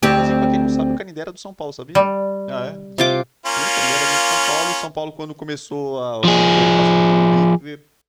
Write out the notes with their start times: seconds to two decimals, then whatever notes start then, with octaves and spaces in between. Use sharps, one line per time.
0.03 D2 C4 G4
1.95 G3
2.98 C3 F4 D6
3.46 A#3 C#4 F4
6.24 F3 G#4